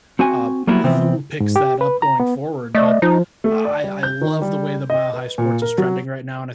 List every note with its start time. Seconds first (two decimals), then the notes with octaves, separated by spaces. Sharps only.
0.19 C4 F#4 F#5 G#5
0.67 F#3 G3 A#3 B3 E4
0.84 C3 E3 F3 B3 C4
1.40 G#2
1.56 G4
1.81 B4
2.02 A#5
2.20 B3
2.75 A3 D5 D#5
3.02 F3 D#4
3.44 A3
3.65 D5
3.84 G3
4.03 G6
4.21 D#3
4.42 G3
4.90 D#5
5.13 B4
5.38 A#2
5.62 A#4
5.78 F#3